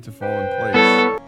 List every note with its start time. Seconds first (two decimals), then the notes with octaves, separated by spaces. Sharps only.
0.22 B4 C5 G5
0.74 G3 B3 E4 A4 C#5